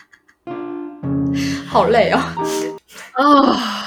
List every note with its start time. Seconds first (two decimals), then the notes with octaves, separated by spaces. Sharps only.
0.47 D4 F4
1.03 F2 C#3
1.72 E2
2.37 D#4 G4 A#5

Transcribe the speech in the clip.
好累哦。哦，